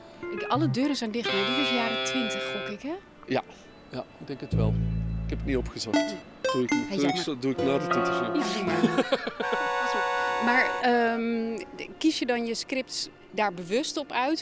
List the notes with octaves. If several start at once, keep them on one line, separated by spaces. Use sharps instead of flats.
F4
G#4
C3
C5
G4 C5
A1
D4 E5
C5 C6
D4 C7
F#5
F3 F4 B4
C#4 F#4 E5 D#6 F6
G#3 F#4
E3 A3 F4 F#4
D5
B4 C#5 F#5 A5 A#5
D#5 F#5
C#4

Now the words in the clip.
ik, alle deuren zijn dicht, maar dit is jaren 20, gok ik, hè? ja, ja, ik denk het wel. Ik heb het niet opgezocht. Doe ik, doe ik, doe ik na dit interview. Ja, doe maar. Pas op. Maar ehm, kies je dan je scripts daar bewust op uit?